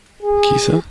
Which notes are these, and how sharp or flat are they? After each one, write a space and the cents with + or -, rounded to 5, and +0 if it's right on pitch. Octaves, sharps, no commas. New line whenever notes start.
G#4 -20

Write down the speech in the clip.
Qui ça?